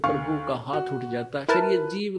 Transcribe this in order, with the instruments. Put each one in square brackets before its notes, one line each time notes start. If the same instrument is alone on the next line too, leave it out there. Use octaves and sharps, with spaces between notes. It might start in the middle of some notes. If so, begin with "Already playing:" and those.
[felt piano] D2 F5 C#6
F#4
[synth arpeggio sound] E4 A#4 A5 [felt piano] B4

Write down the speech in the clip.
प्रभु का हाथ उठ जाता है। फिर ये जीव